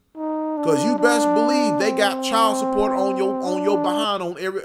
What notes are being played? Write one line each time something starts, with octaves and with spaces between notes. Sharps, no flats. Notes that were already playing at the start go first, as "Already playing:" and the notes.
D#4
D4
D4
C4
D4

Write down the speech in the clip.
Cause you best believe they got child support on your on your behind on every